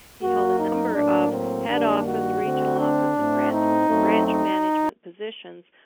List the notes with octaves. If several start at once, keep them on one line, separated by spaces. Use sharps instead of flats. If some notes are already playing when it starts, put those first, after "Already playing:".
F#2 F#3 A#3 F#4
D#4
A2 F#3 A#3 D4
C4
G2 D#3 G3 A#3 D4
F#4
D3 A3 C4
D4
A2 A3 C4
D#4
F#2 F#3 A3 C4
D#4